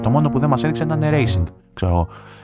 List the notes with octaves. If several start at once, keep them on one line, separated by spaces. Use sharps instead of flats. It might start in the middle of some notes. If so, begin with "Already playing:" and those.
Already playing: A#2
A#2
F#2